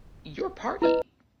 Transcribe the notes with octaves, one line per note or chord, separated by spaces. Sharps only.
E4 B4 D#5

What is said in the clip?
your party,